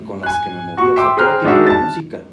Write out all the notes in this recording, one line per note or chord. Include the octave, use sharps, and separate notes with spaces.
G#5 F#6
F#4 C#6
E5 G5 C6 D6
G#4 C5 G5 A#5 F6 F#6
G#3 D4 D#4 F#4 E5
A5 A6